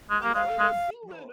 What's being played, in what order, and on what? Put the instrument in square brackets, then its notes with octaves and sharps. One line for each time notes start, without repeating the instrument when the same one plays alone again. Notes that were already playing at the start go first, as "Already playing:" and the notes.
[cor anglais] G#3
A#3
[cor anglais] G#3 [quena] F5
[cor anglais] G#3